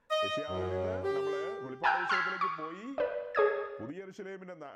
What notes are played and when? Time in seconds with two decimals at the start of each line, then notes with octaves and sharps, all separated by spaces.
0.11 D#5
0.49 F#2
1.03 G4
1.84 G5 G#5 A#5 E6 F#6 G6
2.09 C6 E6 F6 G#6 B6
2.41 C#6
2.98 B4 D5
3.35 G#4 C#5 D#6 G#6